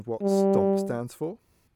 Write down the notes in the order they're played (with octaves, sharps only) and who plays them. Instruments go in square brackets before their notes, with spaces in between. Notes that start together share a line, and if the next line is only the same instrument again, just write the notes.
[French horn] G3